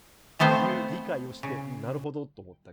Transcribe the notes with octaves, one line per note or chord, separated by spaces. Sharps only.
F3 A3 B3 C4 C5
C#3